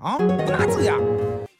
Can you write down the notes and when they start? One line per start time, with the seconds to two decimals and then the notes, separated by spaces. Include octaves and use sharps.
0.19 F#3 G#4
0.29 C#5
0.38 D#3 D#5
0.49 C#5
0.59 G#2 G#4
0.68 A#4
0.77 G#2 G#4
0.98 A#2
1.18 A#2